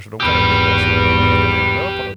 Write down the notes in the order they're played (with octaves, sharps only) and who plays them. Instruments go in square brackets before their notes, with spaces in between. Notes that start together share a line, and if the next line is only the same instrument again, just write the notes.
[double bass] G#1 E2 [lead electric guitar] G4 B4